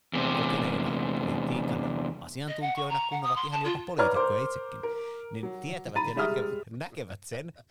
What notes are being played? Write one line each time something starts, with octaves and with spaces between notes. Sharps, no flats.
E2 C3
D#5
F#5
C#6
A#5
F#5
D#6
C6
A5
F4
B4 C#5 D5 A#5 D6 F6
A#4 C5 D6
A#4
F#3
A#5 B5 A6 D#7
G3 G#3 E5 D#6 F6